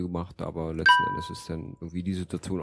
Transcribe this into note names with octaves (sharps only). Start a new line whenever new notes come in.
B5 G6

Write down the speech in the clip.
gemacht, aber letzten Endes ist dann irgendwie die Situation